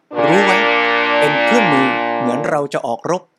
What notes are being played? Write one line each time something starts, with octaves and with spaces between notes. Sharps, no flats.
A#2 D4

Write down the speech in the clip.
รู้ไว้เป็นเครื่องมือเหมือนเราจะออกรบ